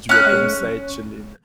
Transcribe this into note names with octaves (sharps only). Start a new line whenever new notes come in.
C#4 F#6